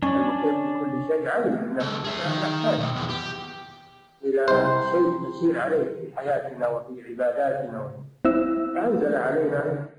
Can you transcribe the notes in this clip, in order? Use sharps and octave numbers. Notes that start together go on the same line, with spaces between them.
C#4 D4 D5
C#2 A4
G#4 E5
D#3
B1
E2
G4
C2 C5
C4 E4 E6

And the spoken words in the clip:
المحيط بكل شيء أن نحتاج إلى شيء نسير عليه في حياتنا وفي عباداتنا. فأنزل علينا